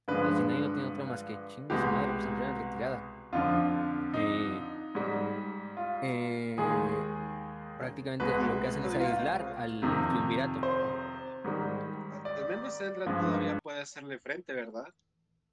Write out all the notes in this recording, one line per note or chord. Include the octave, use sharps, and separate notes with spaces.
G2 D3 F3 G#3 B4
C2 B2 G#3 G4
F2 D3 F3 F4
D#4
G#2 G3
F4
D#2 D#3 G#3 G#4
C2 B2 G#3 B4
F4
F2 C3 D#3
C5
G#2 D#3 G3
D5
G2 F3 G#3